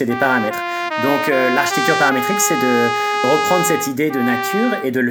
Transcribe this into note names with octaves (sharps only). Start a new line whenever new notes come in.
G4
F4
D#4
F4
G4
G#4
G4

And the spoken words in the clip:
et des paramètres. Donc l'architecture paramétrique, c'est de reprendre cette idée de nature et de le